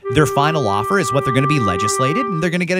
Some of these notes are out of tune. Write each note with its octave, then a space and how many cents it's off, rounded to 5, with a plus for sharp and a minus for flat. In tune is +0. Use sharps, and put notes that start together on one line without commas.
G4 +5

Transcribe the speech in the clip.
Their final offer is what they're going to be legislated, and they're going to get